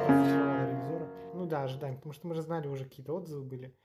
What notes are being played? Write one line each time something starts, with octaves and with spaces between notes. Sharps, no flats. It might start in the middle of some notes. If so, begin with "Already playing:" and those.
Already playing: F#2 F3 A#3
C#3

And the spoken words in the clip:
разочаровало ревизора. Ну да, ожидаем, потому что мы же знали, уже какие-то отзывы были.